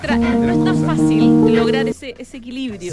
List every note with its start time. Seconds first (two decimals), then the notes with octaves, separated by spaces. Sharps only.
0.09 A#3
0.32 A#3
0.54 D#3
0.75 D#3
0.98 D#3
1.20 A#3
1.42 A4
1.64 A4